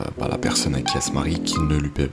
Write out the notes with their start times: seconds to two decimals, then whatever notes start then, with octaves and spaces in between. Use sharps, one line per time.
0.17 B2
0.44 A#1 B3
0.86 G5 G#5 C#6
1.05 E1
1.53 C6 D#6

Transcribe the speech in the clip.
bah, la personne à qui elle se marie qui ne lui